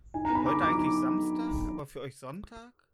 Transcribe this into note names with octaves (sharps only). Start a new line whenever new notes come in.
D#4 G#5
A#5
B3
B5
D3 D6
F#3 D6
D#4